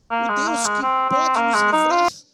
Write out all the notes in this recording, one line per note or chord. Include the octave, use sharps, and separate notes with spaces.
A#3
G#3
A#3
G#3
C4
C4
A#3
G#3
D#4
F4